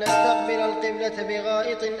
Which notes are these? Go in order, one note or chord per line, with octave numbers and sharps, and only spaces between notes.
D#4 A4 F5